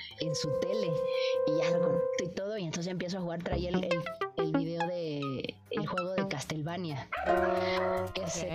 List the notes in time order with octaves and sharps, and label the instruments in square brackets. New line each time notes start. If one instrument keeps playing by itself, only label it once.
[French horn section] B4 C5
[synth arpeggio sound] C#2
F#3
C5
E5
G4
G4
C#4
G#5
D#6
G#3
E6
G3
[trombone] F#3 [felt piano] F4 D#5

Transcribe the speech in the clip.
en su tele. Y ya lo conecto y todo. Y entonces empiezo a jugar. Traía el, el, el video de el juego de Castlevania. Que